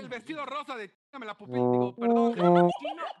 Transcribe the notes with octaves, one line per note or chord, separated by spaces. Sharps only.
B2
A#3
F3